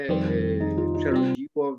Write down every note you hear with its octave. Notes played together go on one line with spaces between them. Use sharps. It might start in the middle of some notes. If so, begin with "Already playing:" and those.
F2 D#3 G3 C4 G4
D#4
F4
D#4
C3 G3 C4 F4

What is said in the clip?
y, przerodziło